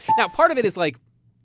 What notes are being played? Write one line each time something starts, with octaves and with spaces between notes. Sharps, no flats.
A5